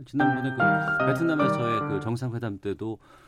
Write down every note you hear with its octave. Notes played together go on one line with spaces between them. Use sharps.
C3 G5 G6
D#3 G3 F5 F6
F6
C3 D#5 D#6
D#3 G3 D5 D6
D3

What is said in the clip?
지난번에 그 베트남에서의 그 정상회담 때도